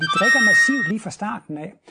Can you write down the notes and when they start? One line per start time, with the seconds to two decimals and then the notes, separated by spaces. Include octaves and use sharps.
0.01 G6
0.08 D6
0.16 E6
0.23 A#6